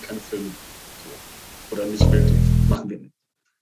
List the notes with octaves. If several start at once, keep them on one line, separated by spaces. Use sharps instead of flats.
E1